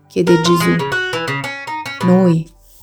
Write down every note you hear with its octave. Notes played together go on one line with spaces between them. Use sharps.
A#4
F4
G#3
C#3
F#4
E3
C#3
C#4
D#4
C#4
B2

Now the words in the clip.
chiede Gesù. Noi,